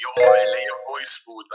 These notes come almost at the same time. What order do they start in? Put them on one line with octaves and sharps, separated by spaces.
B4 D#5 C5 F#5